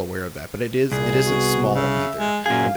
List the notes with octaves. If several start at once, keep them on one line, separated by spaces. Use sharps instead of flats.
C2 A#2 G#4
B3 F#4
C#3 E5
G#3
F#2 A#2 G#4 F5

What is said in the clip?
aware of that, but it is it isn't small either. And